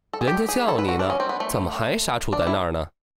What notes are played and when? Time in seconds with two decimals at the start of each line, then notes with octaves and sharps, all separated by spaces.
0.13 A4
0.21 G#4
0.27 G4
0.48 G#4
0.68 A4
0.78 B4
0.88 F#4
0.99 D4
1.10 C#4
1.20 C4
1.29 B3
1.40 A3
2.33 D4
2.47 E4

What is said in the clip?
人家叫你呢，怎么还傻杵在那儿呢？